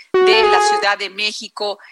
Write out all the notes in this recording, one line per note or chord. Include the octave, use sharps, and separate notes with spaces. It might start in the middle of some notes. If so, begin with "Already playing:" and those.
F#4
A4
G#4